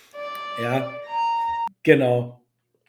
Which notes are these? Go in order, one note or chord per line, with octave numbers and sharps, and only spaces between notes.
D5
A#5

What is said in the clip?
Ja, genau.